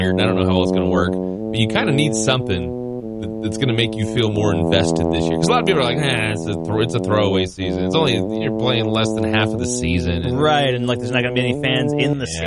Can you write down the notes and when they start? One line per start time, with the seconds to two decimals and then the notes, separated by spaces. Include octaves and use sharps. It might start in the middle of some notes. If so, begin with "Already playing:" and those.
Already playing: F#2
1.05 F#2
1.38 A2
2.36 B2
3.02 A2
4.32 E2
6.95 F#2
7.60 F#2
8.27 A2
9.58 B2
10.24 B2
11.55 D3